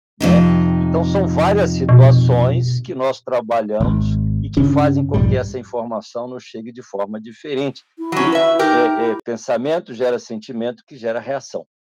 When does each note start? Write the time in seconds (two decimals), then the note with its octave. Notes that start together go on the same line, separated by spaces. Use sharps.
0.21 F2 C3 D#4
1.89 B2
3.80 G#1
4.57 G2 C#3 C#4 D4
5.14 B1 F2 G#2 G3
7.98 E4
8.12 F#3 C#4
8.32 B4 E5
8.59 D#4 G4 A#4
8.97 E4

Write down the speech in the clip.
Né? Então, são várias situações que nós trabalhamos e que fazem com que essa informação nos chegue de forma diferente. E é, é, pensamento gera sentimento, que gera reação.